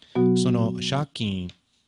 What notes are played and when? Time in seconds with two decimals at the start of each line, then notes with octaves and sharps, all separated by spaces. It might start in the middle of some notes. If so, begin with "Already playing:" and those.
0.15 B2 F#3 B3 F#4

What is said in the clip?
その借金